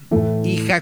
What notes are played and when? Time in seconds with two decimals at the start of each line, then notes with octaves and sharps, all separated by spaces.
0.11 A2 E3 A3